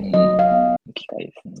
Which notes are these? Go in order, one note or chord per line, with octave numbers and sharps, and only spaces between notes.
F#3 D#5
F5
B3